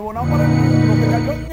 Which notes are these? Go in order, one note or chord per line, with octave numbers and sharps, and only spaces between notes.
F2 A#2 D3 D#4 B4 C#7